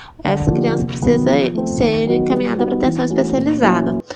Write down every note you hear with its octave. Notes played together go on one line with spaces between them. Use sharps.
D3
F3 A#3 D#4 G4
C3
D#3 F#3 B3
F3
A3 C4
D#3
F#3 B3 D#4 F#4
G3
B3 D#4 F#4
E3
A3 C#4 F#4
A#2
F#3 A#3 C#4 E4